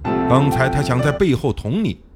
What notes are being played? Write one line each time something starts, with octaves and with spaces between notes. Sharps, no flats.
C2 C3 F3 A3 C4 A5
G5
D5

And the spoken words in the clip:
刚才他想在背后捅你，